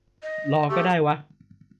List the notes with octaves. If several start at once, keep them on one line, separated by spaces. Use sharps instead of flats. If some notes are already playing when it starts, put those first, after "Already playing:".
D#5
A3 G4